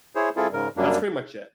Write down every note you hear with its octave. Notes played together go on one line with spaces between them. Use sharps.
E4 G#4 C5 C#5
C4 E4 F4 G#4 A4
G#2 C#3 A#4
F#2 F#3 G3 A#3 D4